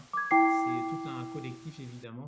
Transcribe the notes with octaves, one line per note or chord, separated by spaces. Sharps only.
D6 G#6
E4 G5 D6 C7